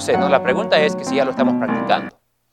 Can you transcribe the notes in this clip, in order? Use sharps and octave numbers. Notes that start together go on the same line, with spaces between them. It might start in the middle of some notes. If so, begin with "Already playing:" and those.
Already playing: G2
F#3 F#5
F#3
F#3
C4
B2
C2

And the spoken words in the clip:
sé. No, la pregunta es que si ya lo estamos practicando.